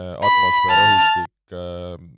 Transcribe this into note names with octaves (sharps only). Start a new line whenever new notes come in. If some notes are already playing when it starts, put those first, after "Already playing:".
B5
A5 F6